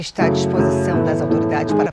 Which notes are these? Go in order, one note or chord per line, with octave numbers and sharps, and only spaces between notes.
F#2 C#3 F#3 A3 E4
F#2 C#3 F#3 A3 E4
A2 E3 B3 E4 A4
A2 E3 B3 E4 A4
D#3 G#3 D#4 G#4